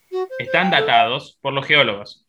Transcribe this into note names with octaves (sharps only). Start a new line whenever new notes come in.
F#4
C5
C5
G5
A4
F5